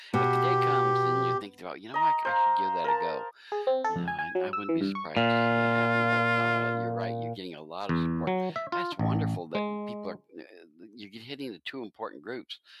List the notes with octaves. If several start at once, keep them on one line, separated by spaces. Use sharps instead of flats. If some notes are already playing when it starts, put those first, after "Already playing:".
B2 G4
D#5 A#5
C5 F5 A#5
A#4 A5
G#4
C4
A4
F2
G#5
G#5
F#3
E6
E3
G2
C#6
A#2 F4
E2
F#3
E5
F4
A1
G#3